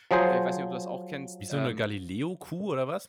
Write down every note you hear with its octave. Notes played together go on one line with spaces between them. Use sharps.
F3 F#3 G#4 C5